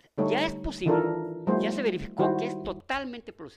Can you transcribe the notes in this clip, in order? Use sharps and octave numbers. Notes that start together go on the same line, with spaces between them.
D3 G3 A3 D#4 C#5
D#3 E3 D4 F4 A4 A#4
F#3 G#3 A#3 E4 F#4 C5
D#3 G3 E4 F#4 C5